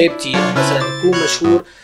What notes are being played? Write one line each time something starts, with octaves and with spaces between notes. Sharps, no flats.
D4 E4
C2 D3 F#3 D4 F4 C#5 A5
C#3 C4 C#4 E4 B4 A5 F6
E4 C5 D6 A6
B2 C#5 F#6 G#6
G2 F#4 D#6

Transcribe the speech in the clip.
جيبتي أو مثلا أكون مشهور